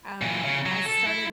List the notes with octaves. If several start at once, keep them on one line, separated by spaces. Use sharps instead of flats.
A#2 E3
C#3
F#3
A4
E4